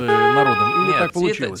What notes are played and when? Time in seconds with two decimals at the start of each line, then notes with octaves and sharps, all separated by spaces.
0.08 G#4
0.46 D#6